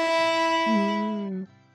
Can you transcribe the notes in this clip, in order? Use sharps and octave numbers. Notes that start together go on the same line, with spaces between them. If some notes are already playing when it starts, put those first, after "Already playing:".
Already playing: E4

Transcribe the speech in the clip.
うん。